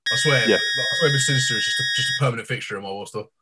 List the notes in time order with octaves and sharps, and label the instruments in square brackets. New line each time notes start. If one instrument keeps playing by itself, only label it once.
[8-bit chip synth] G#6 A#6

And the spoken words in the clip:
I swear. Yeah. like, I swear, Mr. Sinister is just a just a permanent fixture in my war Star.